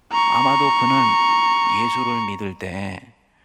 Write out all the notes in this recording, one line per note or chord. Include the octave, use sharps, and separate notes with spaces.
A#5 C#6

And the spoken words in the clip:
아마도 그는 예수를 믿을 때